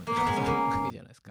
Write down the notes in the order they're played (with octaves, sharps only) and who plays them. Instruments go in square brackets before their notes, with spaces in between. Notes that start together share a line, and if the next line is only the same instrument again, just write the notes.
[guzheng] A#3
B3
G#3
C#4
A#3